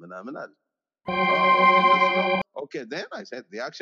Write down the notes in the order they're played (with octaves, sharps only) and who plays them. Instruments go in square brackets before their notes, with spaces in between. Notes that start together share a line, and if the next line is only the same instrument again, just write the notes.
[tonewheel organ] F#3 G5 [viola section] C6